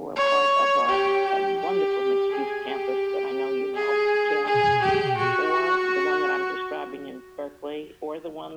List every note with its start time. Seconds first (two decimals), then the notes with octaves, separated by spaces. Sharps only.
0.16 C#5
0.88 G4
1.24 G4
1.60 G4
2.31 G#4
2.67 G4
3.74 G#4
4.46 G#4
4.81 G4
5.17 F#4